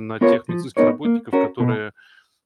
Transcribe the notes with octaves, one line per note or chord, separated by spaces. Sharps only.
B3 F4 A#4 C#5
F3
B3 D#4 A#4 C#5
A#3
C#4 F#4 A#4
B2